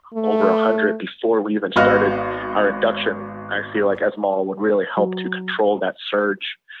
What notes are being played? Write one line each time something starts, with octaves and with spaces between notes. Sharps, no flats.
A3
G#1 B3 F#4 D#5 F5 F6
F#3